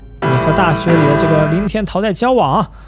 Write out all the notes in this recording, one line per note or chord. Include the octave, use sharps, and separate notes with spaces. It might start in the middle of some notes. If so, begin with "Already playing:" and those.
A2 E3 G3
A2 E3 G3